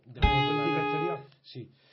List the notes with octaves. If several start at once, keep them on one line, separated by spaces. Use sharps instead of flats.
D4 G#4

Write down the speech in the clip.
ah, en política exterior sí